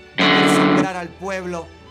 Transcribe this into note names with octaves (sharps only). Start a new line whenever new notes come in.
F#2 D3